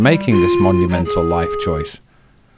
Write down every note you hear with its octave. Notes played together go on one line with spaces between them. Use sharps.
G3
F4
F#3
G#4